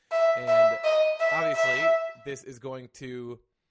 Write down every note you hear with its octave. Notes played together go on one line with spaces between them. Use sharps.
E5
E5
D#5
E5
E5